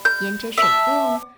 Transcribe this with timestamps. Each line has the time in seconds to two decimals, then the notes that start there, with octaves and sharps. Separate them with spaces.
0.05 G6
0.58 E5 A5